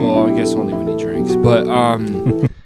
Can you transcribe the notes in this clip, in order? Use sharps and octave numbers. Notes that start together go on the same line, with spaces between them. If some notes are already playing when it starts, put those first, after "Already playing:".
B2 F#3 D4
E4
G4
A4
A2 E3 G4
E4
A4
A4
B2 F#3 G4
F#4
A4
A2 E3
G4
G4
E3 A4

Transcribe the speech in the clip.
well, I guess only when he drinks. But um,